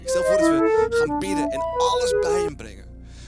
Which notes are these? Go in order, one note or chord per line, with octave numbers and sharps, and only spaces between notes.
C5
D#5
E4
A4
A#4
A#4
D4
D4
E5
B5
B4
B4
G#4
G#4